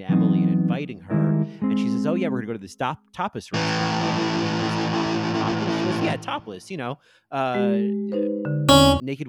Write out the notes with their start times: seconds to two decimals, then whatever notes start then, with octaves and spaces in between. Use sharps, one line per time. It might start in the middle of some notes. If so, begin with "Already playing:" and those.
0.09 E3 F#3 A3 B3 C4 D#4
1.10 D#3 G3 G#3 E4 A#4
1.62 G#3 C4
3.54 A2 E3
7.54 G#3 G4
8.12 D#4 B4 C5
8.45 D3
8.69 E2 C4 C#4 D5